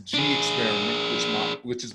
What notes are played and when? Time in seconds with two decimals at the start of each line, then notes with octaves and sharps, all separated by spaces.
0.14 D4 G#4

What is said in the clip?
G Experiment, which my which is